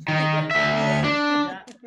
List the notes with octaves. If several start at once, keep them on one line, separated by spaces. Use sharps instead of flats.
D#3
D2 E5
D4